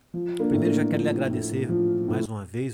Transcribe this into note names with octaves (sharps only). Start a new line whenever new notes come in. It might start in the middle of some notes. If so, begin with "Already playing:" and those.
F3
A#3 D4
A2
A#3 D4
F3
A2
F3
A2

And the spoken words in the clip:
Primeiro, já quero lhe agradecer mais uma vez.